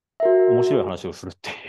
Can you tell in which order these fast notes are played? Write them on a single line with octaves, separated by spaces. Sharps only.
E5 A#4 F#4